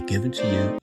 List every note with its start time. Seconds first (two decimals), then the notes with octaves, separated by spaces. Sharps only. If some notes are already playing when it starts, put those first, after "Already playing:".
Already playing: C4 F4
0.37 A3 C4 D#4 C5 D5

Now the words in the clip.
given to you